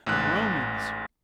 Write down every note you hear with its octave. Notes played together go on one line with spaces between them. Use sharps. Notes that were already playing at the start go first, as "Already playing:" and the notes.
A1 G#2 F#6